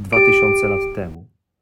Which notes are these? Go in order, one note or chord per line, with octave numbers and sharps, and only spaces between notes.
G4 D7